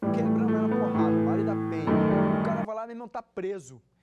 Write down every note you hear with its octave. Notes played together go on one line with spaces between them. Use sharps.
A2 E3 G3
A3
A3
B3
A2 E3 A3
F#2 D#3 A3
G3